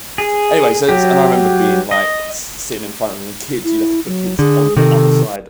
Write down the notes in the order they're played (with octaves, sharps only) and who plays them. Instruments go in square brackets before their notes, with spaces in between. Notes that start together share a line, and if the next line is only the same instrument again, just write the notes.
[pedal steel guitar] G#4
F#3 G4
D#5
[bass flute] E4
F#3
[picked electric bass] D3 [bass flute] G#4
[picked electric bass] C3 D#3 [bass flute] A4